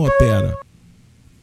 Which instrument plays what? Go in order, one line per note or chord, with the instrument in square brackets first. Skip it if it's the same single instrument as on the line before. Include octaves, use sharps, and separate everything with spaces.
[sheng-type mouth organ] C#5